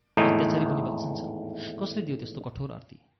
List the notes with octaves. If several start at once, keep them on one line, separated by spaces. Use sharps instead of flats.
G#1 E2 A2 A3 D#4